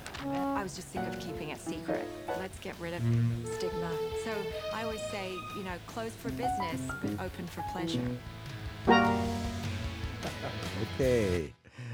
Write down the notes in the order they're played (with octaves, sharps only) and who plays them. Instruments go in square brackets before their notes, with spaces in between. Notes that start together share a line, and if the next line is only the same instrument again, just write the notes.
[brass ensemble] C#4
[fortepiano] A#2 F#3 F#5
F4 A4
E3
D#4 F4 A4 C#5 D#5
B4 C#5 D#5 F#5 A5
[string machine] A#2
A4
D#5
D#6
[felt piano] C3
F#5
B5
C3
F6
G#2
[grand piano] G#5
E3
B2
[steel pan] G3 A#3 F#4 A#4 A#5